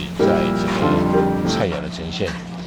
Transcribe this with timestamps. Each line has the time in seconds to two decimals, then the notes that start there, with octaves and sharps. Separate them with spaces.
0.19 A#2 G3 A#3 E4 G4 A#4
0.82 F2 D3 G3 F4 A4
1.13 G4 A#4
1.45 C3 F3 A3 E4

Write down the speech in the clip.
在这个菜肴的呈现，